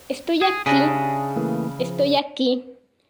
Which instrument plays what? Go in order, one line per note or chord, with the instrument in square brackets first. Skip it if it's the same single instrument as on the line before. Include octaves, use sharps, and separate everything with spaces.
[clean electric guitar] G#4
[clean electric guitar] C#3 [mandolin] D4 E4 G#4 [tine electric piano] G4 A#6 B6
[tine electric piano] E3 A3 A#3
F3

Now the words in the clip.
estoy aquí, estoy aquí,